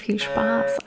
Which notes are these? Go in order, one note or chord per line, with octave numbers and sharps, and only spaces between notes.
C#3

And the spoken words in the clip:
viel Spaß,